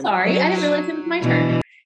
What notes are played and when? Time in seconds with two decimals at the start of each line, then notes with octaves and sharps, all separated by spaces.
0.22 F#3
1.22 B2 E3 D4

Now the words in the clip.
sorry. I didn't realize it was my turn.